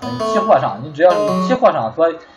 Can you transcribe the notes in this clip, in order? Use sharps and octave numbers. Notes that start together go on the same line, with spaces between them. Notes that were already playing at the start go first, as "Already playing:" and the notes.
B3
A3
G#3
F#3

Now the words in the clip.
嗯，期货上你只要是期货上所